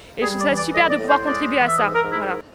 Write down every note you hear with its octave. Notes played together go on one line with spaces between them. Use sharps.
G3 G#4
D5
E3
D5
A2 D#5
D5
A2
C5
G#3 D5
E3
E5
G#2 D#5
A#4
G#2
E4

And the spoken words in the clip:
et, je trouve ça super de pouvoir contribuer à ça. Voilà.